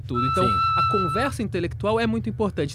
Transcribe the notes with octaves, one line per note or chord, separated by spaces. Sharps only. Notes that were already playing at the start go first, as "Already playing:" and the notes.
E6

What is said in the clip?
tudo. Então, Sim. a conversa intelectual é muito importante.